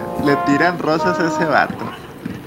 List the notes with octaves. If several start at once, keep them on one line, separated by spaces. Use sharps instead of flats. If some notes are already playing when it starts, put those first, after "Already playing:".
Already playing: A#2 F3
F4
D#4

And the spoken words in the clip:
le tiran rosas a ese vato.